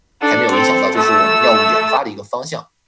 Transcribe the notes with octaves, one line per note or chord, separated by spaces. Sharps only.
D4 A4
C4 A4
A3 E6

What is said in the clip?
还没有影响到，就是我们药物研发的一个方向。